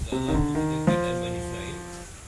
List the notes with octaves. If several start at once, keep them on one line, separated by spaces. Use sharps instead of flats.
C3
D#3
D3
D#3
F3